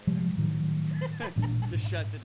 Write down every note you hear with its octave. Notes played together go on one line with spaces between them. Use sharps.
C3 F3 G3 G#3
A2 D#3 F#3
A1 A#2 G3 D4
G#2